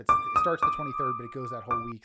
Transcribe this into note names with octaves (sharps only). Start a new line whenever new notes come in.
D6
D#6
D6
D6